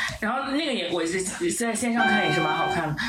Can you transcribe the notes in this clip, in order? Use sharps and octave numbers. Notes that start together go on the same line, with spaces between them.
F#4 G5